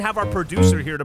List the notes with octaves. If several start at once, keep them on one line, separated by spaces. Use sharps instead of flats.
G#2
F#2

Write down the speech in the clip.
have our producer here to